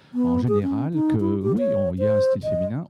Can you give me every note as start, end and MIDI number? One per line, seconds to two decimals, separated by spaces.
0.14 0.41 59
0.48 0.59 68
0.63 0.86 61
0.94 1.14 63
1.20 1.36 64
1.42 1.53 67
1.58 1.89 73
1.99 2.34 72
2.43 2.66 75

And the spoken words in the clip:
en général que oui, il y a un style féminin.